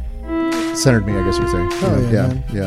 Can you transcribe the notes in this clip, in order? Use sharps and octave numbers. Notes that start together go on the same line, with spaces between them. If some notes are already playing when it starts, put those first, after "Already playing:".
E4
F4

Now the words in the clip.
centered me, I guess you could say. You Oh know, yeah, yeah, yeah.